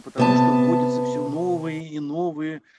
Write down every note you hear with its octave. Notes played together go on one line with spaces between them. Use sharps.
C3 B3 A5